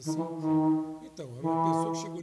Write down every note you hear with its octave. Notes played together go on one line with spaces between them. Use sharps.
D#3
E3
D#3
E3